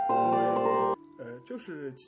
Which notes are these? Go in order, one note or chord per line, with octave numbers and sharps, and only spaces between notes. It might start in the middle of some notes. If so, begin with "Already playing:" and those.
Already playing: F5 G5
A#2 G3 C5
D5
C5
A#4
G3 C5